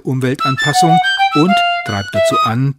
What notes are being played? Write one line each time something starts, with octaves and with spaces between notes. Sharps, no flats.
E6
A6
F#5
F#5
G6
G5
E6
F5
F#6
E5
D#6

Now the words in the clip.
Umweltanpassung und treibt dazu an,